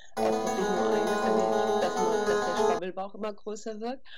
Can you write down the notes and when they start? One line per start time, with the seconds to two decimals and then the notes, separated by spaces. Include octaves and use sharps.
0.17 A2 B4
0.33 B3
0.47 B3 C#5
0.61 G#3
0.77 A2
0.92 G#3
1.07 G#3 B4
1.22 A2
1.37 A2
1.52 G#3
1.67 G#3
1.82 B3
1.96 B3 A4
2.12 G#3
2.27 G#3 G#4
2.42 B3
2.57 A3 G#4